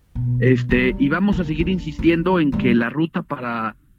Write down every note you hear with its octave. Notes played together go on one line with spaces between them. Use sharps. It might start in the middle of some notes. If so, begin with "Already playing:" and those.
B2
F#3 G3
D#3
D4
F3
C#3 G3